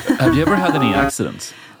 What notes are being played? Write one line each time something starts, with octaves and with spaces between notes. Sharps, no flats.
G1 F2 C#6 F#6
C#3 F3 F4 C5 G#5 B6
C#4 G4 G#4 A5 D#6
A#1 C#3 F3